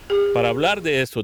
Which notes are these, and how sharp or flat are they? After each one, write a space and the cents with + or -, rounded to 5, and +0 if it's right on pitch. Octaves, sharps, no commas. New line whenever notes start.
G#4 -45